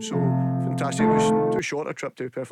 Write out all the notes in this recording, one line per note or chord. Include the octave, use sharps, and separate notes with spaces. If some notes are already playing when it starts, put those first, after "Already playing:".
Already playing: A3
C3 F3 C4
D#3 A3 C4 F4 A4